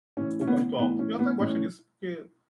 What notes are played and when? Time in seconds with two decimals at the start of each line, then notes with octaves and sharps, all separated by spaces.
0.17 A2 E3 C#4
0.41 C#4
0.47 B3
0.78 A2 B3
0.82 E3
0.99 C#4
1.19 B3
1.39 A2 E3 C#4